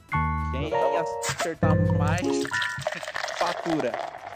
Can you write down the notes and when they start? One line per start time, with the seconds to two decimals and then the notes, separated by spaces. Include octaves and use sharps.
0.12 D#2 D#3 A5 C#6 F#6 C7
0.72 A#4 C#5 D5 F5 A5 A#5
1.63 A#1 G2 E3 B4 C5 A6
2.22 C#4 F4 G#4
2.51 B5 F6 F#6 A6 A#6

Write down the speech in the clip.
Quem tava... acertar mais, fatura.